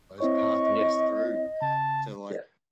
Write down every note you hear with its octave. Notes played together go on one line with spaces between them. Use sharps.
C4 E4 C#5 D#5 C#6
C#3 A5